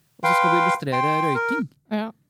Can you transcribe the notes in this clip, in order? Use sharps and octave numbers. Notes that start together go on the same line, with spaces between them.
B4 F5 G5 C6
G5 C6
A#4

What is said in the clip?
og så skal du illustrere røyking, Ja.